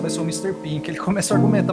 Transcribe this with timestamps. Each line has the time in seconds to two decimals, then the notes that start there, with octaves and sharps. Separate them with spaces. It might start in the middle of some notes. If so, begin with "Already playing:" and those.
Already playing: D#3 F#3 A3 C4 D#4
1.29 C3 F3 A#3 D4